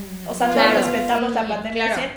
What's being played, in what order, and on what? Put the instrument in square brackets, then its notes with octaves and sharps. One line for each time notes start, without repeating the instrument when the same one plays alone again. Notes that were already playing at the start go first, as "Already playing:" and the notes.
[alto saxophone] B3 [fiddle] F4 F5